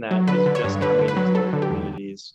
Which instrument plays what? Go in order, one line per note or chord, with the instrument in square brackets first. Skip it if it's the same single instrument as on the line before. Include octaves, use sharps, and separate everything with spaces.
[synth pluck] F#3
D3 B4
D3
C#5
G2
D3 B4
D3
B4
F#3
F#3 A4
D3
G4
E2